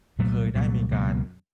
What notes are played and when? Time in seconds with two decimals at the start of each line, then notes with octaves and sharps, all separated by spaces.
0.19 C2 A#2 F#3 A3
0.55 C2 A#2 F#3 A3
0.91 C#2 B2 F#3 A#3